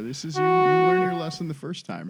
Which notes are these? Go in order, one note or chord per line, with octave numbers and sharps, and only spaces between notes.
F#4